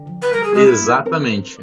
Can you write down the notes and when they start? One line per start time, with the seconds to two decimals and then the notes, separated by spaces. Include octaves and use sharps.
0.22 B4
0.33 A#4
0.44 G#4
0.54 G#3
0.65 E4